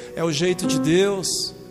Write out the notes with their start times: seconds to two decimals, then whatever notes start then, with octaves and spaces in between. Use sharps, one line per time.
0.64 C4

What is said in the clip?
É o jeito de Deus,